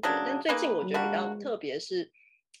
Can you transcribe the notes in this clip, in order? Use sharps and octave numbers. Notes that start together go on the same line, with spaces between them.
C#3 F#3 A3 D4
A#3 D#4 G#4 B4
G3 A#3 D4 F#4